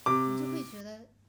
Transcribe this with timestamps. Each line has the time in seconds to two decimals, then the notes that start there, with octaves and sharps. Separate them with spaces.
0.06 C3 D6